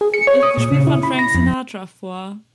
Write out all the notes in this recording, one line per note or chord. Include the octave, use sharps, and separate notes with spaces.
G#4
C#7
C#5
D#6
A#2
C#3
E4
B5
A#6
F2